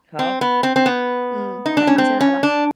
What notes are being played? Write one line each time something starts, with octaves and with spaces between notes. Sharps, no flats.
C4
B3
C4
C4
B3
D#4
D4
C#4
C4
C#4
D4